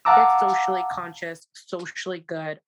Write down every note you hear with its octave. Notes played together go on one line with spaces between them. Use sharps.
F5 F#5 A5 A#5 D6 E6